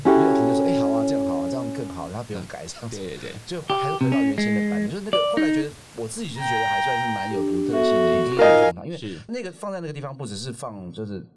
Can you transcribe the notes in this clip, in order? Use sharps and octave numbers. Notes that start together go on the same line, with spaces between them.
C#4 E4 F#4 G4 A4
G4
C3
C#4
G#3
D5
D#4
G5 A#5
D4 G4
B3 F#4 A4 E5
D#4 F4 A#4 D#5 F5 G#5